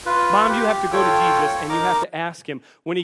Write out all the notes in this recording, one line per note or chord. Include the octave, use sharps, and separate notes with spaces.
F4 B4
G4
F4 A4 C#5 G5
D#4 A#4 A#5 D6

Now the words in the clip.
Mom, you have to go to Jesus and you have to ask him when he